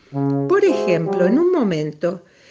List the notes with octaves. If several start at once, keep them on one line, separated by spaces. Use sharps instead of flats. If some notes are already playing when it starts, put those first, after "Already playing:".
C#3
G#3 F#4 G#4 C5 E5
F#3 G3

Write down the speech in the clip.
Por ejemplo, en un momento